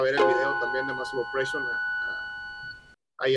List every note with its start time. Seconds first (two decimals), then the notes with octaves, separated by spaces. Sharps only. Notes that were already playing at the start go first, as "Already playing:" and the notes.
0.17 F4 G#4 C5 G#5 A#5 C6 F#6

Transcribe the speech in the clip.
ver el video también de Massive Operation a, a, ahí